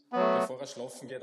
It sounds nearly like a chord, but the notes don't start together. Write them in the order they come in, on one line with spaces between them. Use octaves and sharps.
B3 F#3 A3